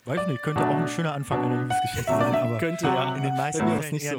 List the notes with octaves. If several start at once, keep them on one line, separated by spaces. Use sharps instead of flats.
D5
B2 F#3 A3 D4
B2 F#3 B3 D4
F#5
C3 F#3 A3 D4 E5
D5
E5
C3 F#3 C4 F#5
A2 F#3 B3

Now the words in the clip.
Weiß ich nicht, könnte auch ein schöner Anfang einer Liebesgeschichte sein, aber könnte ja. In den meisten Fällen nicht eher so.